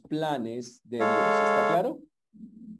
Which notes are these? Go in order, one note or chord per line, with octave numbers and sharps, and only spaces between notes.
G#3 A4 C#5 F5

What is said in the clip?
planes de Dios. ¿Está claro?